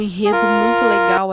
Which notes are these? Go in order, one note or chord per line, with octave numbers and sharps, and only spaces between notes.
G#4
F4 A#4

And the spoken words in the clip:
enredo muito legal